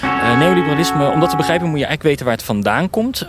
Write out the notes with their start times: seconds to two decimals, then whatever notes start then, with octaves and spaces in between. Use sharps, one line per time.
0.03 C#4 F#4 A4 C#5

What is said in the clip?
Uh, neoliberalisme, om dat te begrijpen moet je eigenlijk weten waar het vandaan komt.